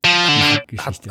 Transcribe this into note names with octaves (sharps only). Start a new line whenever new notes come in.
F3
D3